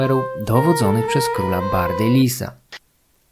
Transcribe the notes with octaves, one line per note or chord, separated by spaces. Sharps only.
C5
A#4
A4
A#4
B4
C5
B4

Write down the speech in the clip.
erą, dowodzonych przez króla Bardylisa.